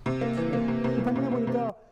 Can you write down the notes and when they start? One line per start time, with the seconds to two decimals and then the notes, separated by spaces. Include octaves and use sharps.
0.06 C3
0.21 A#3
0.37 E3
0.53 A#3
0.68 C3
0.84 C3
1.00 C3
1.16 C3
1.31 C3
1.47 C3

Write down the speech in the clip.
그렇죠? 본문에 보니까